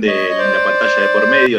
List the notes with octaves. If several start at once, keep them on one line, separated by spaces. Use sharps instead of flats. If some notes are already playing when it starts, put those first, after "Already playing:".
C#5 D#5
D#5
C5 D5